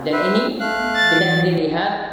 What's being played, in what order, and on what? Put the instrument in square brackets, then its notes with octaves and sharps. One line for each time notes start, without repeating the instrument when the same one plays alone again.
[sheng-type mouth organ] B4 C5 E5
[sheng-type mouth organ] A3 F5 F#6 [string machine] B3
[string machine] E3 [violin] A6